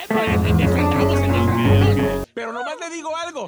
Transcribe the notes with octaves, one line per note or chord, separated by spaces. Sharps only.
A3
F2 G#2
E2 G#2
F2 C#3
D4
F#1 F#2 C#3
C#4
A#2
A#2
G1 G2 C#3
C#3
F#1 F#2 C#3